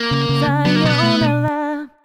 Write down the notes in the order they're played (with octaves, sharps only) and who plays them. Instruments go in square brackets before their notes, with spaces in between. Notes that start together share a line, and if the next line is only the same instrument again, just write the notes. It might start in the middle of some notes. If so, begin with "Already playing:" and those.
Already playing: [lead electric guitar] A#3
[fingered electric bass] C#3
C#3
C#3
[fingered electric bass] F#3 [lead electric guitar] B3
[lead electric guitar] A#3
[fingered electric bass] B2 [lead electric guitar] B3
[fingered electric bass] A3
B2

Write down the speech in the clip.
す。さようなら。